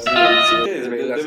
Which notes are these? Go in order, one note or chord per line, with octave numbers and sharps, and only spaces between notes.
E5
F4
D#5